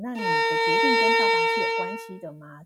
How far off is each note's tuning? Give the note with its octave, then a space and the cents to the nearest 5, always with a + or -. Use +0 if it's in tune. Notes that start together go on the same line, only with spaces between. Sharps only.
A#4 -35